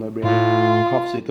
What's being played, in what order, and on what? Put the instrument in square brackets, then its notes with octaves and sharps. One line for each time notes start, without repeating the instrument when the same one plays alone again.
[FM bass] A2 [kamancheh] F4